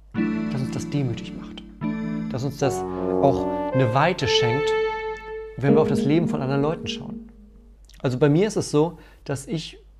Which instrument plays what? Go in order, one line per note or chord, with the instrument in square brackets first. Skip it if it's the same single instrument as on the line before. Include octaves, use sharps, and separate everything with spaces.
[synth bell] E3 F#3 A3 D4 E4
E3 A3 D4
[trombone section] F#2 [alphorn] F#4
[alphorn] F3
D4
C5
[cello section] A4
[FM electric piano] G#3 A#3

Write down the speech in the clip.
dass uns das demütig macht. Dass uns das auch eine Weite schenkt, wenn wir auf das Leben von anderen Leuten schauen. Also bei mir ist es so, dass ich